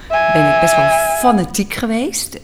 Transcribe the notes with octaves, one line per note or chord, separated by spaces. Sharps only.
E5 G#5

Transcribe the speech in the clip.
ben ik best wel fanatiek geweest.